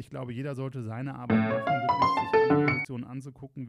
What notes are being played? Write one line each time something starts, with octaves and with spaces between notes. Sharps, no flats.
A2
C#5
F5
B5
C6
A5
A4
D3
C#7